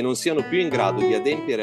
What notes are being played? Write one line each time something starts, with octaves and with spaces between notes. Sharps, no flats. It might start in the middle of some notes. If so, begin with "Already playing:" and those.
B3
B2
F#4
E4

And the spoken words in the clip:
non siano più in grado di adempiere